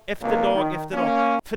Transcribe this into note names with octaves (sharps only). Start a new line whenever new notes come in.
G#1 C#2 A#3
D#3
A#3 C#4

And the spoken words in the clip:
efter dag efter dag. För